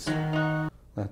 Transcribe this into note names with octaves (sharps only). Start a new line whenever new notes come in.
D#3 F#3
D#4 F#4